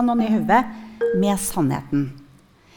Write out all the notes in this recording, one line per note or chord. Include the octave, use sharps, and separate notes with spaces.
A3
A#4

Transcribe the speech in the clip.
noen i hodet med sannheten.